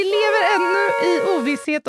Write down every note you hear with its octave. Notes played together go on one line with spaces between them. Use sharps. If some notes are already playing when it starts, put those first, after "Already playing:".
A#4 C#5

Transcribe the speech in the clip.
lever ännu i ovisshet